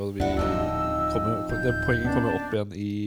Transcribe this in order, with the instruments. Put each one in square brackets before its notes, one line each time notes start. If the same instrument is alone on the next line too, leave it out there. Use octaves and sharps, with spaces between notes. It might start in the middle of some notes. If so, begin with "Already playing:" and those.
[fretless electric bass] D2 [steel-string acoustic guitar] D4 E4 [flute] F#5
[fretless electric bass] D1 [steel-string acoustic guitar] C3 F3 D#4 [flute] E6
[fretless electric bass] D1 [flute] G6
[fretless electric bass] B3 C#4 [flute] D4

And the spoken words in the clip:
Og vi kommer, det poenget kommer opp igjen i